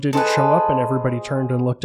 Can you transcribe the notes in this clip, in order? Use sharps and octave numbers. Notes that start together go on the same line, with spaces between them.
G#4 A4 B4 C5 D#5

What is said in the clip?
didn't show up, and everybody turned and looked